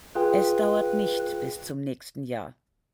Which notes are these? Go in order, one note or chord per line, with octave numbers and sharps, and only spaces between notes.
F4 G#4 B4 G5